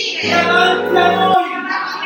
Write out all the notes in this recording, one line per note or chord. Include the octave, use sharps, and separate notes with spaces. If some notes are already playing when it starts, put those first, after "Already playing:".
G#2 F#3 B3 G#4
A#4
B4
G#2 F#3 B3 C#5
C#5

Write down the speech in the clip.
davanti a noi